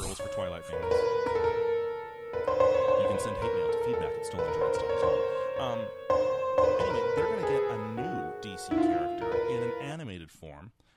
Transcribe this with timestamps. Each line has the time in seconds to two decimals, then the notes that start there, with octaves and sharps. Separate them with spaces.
0.19 C#5
0.73 B4
0.83 A#4
0.91 B4
1.26 A#4
1.35 A4
1.44 A#4
2.33 B4
2.48 C5
2.60 C5
2.74 C#5
2.88 C5
3.05 C5
3.15 B4
3.42 A#4
3.69 A4
3.81 A#4
3.93 A4
4.39 B4
4.48 A#4
4.61 C5
4.75 A#4
4.89 C#5
5.03 C5
5.56 C#5
6.10 C5
6.58 C5
6.64 B4
6.80 B4
6.90 A#4
7.17 A4
7.43 G#4
7.97 F#4
8.71 E4
8.78 F4
9.21 A#4
9.32 B4